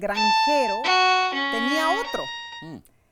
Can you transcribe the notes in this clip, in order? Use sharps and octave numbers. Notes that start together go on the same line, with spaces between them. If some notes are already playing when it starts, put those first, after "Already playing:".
A5
F#4
C#4
A#5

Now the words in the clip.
granjero, tenía otro. Mm.